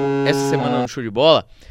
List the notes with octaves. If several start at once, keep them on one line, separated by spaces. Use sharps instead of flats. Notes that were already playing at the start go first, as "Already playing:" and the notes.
Already playing: C#3
B2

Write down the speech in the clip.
essa semana no show de bola